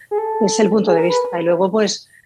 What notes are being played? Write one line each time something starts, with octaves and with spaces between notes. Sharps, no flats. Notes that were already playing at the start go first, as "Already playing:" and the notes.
G#4
A4
G#4
A#4
B4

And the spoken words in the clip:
es el punto de vista. Y luego, pues,